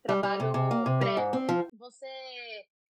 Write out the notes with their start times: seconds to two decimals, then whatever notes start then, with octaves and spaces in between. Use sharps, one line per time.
0.09 G3
0.23 G3
0.40 C3
0.54 C3
0.71 A#3
0.86 C3
1.01 G3
1.17 G#2
1.33 C4
1.49 F3